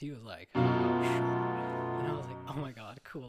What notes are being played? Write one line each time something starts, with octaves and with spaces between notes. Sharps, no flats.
F#2 B2 A3 B3 F4 F5